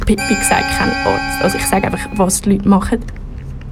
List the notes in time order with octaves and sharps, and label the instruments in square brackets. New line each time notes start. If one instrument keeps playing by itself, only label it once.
[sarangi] C#4 [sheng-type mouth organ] G5 [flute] G#5 [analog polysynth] D7 D#7